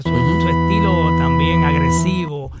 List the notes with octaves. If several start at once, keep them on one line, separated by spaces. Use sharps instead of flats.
E2 E3 B5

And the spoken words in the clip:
Su, su estilo también agresivo.